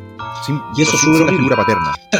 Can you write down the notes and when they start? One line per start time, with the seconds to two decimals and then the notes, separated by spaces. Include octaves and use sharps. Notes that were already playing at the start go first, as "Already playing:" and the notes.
0.19 A#5 D6 F6
0.79 D7
0.85 B5 D6 F#6 D#7
1.52 B5 E6 G6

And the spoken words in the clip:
Sin, y eso sin, una figura paterna.